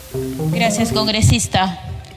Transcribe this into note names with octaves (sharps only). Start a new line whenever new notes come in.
C3
D#3
F3
G#3
A#3
C3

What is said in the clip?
Gracias, congresista.